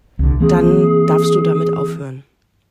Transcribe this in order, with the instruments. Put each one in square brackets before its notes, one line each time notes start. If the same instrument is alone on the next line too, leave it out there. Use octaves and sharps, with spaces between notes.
[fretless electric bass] C2 D3
[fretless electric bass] E3 A#3 C4 [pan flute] G#4